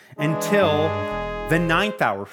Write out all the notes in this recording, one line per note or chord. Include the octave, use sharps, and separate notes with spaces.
E3 G#3 D4 G#4
G2
E1
C5